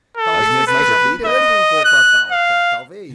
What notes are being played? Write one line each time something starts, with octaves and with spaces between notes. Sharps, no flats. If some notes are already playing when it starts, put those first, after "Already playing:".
A4
B4
D#5
F#6
F5